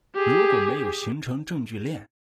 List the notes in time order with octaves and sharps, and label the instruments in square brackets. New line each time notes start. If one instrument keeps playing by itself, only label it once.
[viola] G4 G#4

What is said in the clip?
如果没有形成证据链，